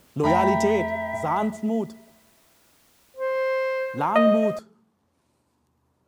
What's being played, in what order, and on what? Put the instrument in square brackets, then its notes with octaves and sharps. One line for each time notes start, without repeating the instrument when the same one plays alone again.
[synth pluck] F2 A3 [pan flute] E5 [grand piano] G5 A#5 B5
[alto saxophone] C5
[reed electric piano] D#5